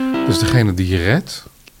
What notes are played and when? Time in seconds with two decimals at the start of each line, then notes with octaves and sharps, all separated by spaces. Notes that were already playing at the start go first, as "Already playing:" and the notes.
Already playing: C4
0.14 E4